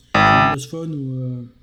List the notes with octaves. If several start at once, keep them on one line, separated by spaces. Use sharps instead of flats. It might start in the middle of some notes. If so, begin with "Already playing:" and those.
G#1